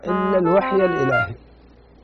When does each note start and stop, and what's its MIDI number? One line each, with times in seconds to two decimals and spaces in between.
0.07 0.38 56
0.45 0.56 69
0.60 0.75 60
0.78 1.07 66
1.11 1.22 77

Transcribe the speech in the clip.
إلا الوحي الإلهي.